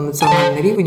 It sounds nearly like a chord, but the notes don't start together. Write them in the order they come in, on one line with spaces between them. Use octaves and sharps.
G#5 A5 C5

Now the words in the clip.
національний рівень